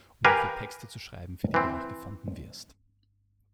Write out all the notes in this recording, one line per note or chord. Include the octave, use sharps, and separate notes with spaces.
G4 A#4 B4 F5 G#5
E3 C4